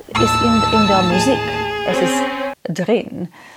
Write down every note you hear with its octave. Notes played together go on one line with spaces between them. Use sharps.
A1 D#2 A5 E6
G#4
C4 C#4